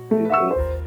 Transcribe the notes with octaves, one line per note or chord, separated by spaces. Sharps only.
A3
E5 F#5 C#6 E6
C5